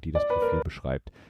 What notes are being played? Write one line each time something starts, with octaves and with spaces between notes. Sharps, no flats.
D5
B4
A#4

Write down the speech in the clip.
die das Profil beschreibt,